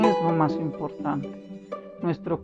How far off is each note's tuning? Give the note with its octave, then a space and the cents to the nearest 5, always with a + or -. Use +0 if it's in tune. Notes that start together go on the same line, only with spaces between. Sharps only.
B4 +0 G#5 +0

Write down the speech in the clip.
es lo más importante. Nuestro